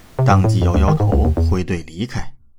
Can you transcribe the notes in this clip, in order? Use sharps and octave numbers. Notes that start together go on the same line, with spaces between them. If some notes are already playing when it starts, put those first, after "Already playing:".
C3
G2
A2
F2
D2
D#3
G#2
C#2
D#2
E2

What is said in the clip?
当即摇摇头，挥队离开。